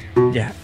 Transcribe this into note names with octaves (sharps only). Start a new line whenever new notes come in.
B2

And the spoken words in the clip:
Ya.